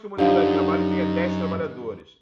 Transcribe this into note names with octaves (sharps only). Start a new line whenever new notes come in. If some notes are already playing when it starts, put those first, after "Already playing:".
F#2 D3 F3 D#4 G4